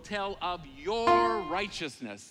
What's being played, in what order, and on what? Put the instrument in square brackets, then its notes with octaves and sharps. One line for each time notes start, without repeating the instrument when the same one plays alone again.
[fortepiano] F4 [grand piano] C6